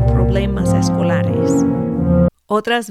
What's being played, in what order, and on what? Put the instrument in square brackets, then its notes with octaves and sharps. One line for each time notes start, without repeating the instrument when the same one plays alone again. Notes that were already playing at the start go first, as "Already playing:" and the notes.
Already playing: [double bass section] C2 A#2 G3
G#2 F3 C4
F2 C3 E3 A#3 C#4
E2 C#3 F3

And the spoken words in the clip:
problemas escolares. Otras